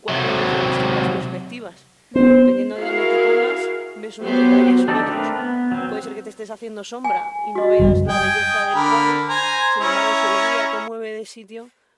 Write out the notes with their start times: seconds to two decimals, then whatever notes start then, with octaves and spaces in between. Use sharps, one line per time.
0.09 C3 F#3
2.15 B3 C5
2.77 E4 F#4 G#4 A#4 F5
4.20 F#3 B3 G4 C5
4.88 D4 D#4 G4 A4 D5
5.07 A3 C4 D4 A#4 B4
5.36 B3
5.72 F#3 C4
7.04 G#5
7.55 F#4 D#5
7.79 F#1 F#2 G3
8.08 D#5 G5 G#5
8.74 D3 A#4 B5
9.29 C5 G#5 A#5
9.80 C#4 E4 A#5